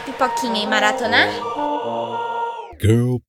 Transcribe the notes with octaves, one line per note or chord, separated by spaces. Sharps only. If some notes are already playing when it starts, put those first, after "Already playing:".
A#5
G3
C4
G#2
D6
D4
A#2
A#4